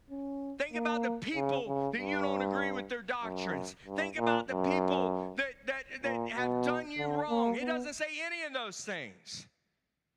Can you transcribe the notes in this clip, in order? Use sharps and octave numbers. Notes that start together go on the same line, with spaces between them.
C#4
A#3
C#3
C#3
G2
F#2
G2
A#2
F#2
A#2
B2
D3
A#3
B3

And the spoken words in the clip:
Think about the people that you don't agree with their doctrines. Think about the people that, that, that have done you wrong. He doesn't say any of those things.